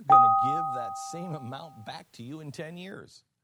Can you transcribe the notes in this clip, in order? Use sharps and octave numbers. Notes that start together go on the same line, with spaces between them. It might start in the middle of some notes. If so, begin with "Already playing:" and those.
G5 D#6